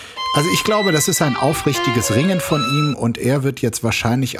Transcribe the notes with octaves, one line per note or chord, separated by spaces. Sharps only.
C6
B6
G4
F4
C#5
E6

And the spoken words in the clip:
Also ich glaube, das ist ein aufrichtiges Ringen von ihm und er wird jetzt wahrscheinlich